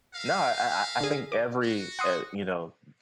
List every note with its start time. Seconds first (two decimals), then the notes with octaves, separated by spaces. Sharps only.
0.13 A#4 E5 F5
1.00 D3 G#4
1.32 D6
1.62 F#4
1.99 F#5 C6 D#6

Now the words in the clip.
No, I, I think every uh, you know